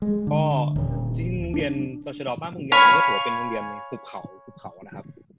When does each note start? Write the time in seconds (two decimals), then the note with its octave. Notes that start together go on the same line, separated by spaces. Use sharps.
0.02 G#3
0.27 D3
0.76 D#1
1.54 D4
2.72 C#5 F5 G#5 B5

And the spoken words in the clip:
ก็จริงๆโรงเรียนตชดบ้านมุงยามนี่ก็ถือว่าเป็นโรงเรียนในหุบเขาหุบเขานะครับ